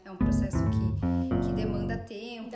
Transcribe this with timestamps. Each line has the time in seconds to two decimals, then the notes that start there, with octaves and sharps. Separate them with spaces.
0.21 G1 C#2 A3 B3
0.53 D1 D2 G2 C3 E3
0.66 A2
1.03 F2 C4
1.31 F#1 F#2 A#2